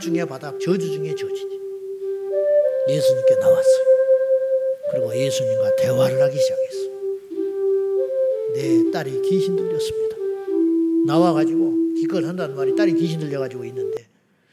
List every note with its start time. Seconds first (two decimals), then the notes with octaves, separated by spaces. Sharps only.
0.02 E4
0.11 G4
2.00 G4
2.32 D5
2.63 C5
4.83 D5
4.91 C5
5.00 A4
5.08 C5
6.72 G4
7.30 E4
7.35 G4
7.66 G4
7.98 C5
8.29 A4
8.61 E4
8.84 G4
9.07 G4
9.31 G4
9.55 A4
9.87 A4
10.11 A4
10.18 G4
10.49 E4
12.38 G4
12.60 G4
12.69 E4
13.00 G4
13.32 G4
13.80 A4